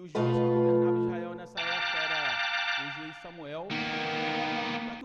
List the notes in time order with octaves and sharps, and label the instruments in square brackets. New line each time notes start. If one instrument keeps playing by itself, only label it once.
[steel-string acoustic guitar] B2 A3 F4 B4
[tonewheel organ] F5 G5 A5 A#5 D6 F#6
[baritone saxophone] D#3 [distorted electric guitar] A#3 B3